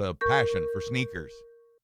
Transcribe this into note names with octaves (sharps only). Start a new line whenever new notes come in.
A#4 C#6 G6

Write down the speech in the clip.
a passion for sneakers.